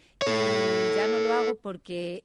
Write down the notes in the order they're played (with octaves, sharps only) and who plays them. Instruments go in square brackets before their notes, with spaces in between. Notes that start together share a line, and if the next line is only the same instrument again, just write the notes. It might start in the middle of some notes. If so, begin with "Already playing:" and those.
[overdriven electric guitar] A4 C#5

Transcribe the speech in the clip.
y ya no lo hago porque